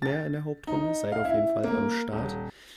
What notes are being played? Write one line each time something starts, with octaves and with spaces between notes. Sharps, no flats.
A6
D#4
F5
E4
A#3
D#1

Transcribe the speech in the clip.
mehr in der Hauptrunde. Seid auf jeden Fall am Start.